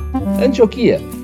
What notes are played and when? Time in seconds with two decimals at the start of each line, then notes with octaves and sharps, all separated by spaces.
0.14 C4
0.19 G2
0.25 G3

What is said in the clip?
Antioquia,